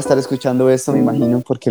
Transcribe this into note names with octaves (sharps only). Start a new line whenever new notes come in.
B4
D#3 A3 B3 C#4
E4 D5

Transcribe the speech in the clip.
estar escuchando esto, me imagino, porque